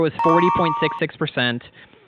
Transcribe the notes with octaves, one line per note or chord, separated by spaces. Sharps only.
A#5 C#6 D6